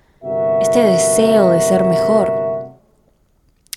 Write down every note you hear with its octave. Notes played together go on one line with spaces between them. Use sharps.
G1 C3 F#4 A#4 E5